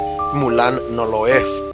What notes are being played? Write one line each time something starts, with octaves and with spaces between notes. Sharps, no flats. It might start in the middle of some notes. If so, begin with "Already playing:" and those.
Already playing: D#4 G#4 D5 F5 G5
D6
F4 G#4 D5
D4 G4 D5 D6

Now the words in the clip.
Mulan no lo es.